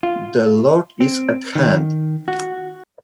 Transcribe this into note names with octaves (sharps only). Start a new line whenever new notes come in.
F4
C4
D#3
F#4